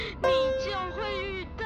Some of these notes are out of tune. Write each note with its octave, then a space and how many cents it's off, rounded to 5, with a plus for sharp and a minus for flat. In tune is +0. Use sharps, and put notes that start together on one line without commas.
C5 +10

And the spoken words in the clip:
你就会遇到。